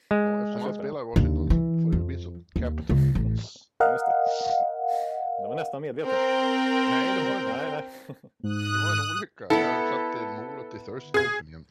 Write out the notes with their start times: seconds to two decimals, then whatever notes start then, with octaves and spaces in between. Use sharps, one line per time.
0.11 G#3
1.16 D#2 D3
1.50 E3
1.92 F2
2.56 D#2
2.89 C#2
3.15 A1
3.80 A#4 D#5 F5 F#5
6.03 C4 A#4 G5
8.43 G#2 D#6 F#6
9.50 B3 E4 A4
11.14 G#4 G#6